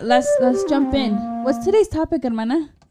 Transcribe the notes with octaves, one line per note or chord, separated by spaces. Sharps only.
D5
D5
C5
G4
D#4
C4
A3
A#3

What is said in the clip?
Let's let's jump in. What's today's topic, hermana?